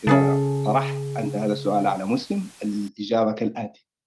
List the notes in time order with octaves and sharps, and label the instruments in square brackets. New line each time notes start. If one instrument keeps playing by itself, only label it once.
[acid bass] C#3 [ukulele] C#4 G#4 A4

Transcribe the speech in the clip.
إذا طرحت أنت هذا السؤال على مسلم الإجابة كالآتي.